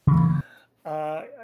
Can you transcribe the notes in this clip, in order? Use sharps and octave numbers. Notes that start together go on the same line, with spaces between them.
C#3 E3 A#3